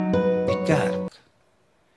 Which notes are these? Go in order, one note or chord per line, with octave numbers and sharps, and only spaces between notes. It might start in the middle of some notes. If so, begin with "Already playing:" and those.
Already playing: F#3 D#4
B4
C#5
B4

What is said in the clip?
die kerk.